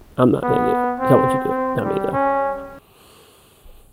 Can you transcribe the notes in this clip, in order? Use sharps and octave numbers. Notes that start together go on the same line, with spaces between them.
B3
C4
C4
G3
C#4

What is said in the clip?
I'm not gonna do it. Someone should do it. Not me though.